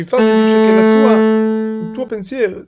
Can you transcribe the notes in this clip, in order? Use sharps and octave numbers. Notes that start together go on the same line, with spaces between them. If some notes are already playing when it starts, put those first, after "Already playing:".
A3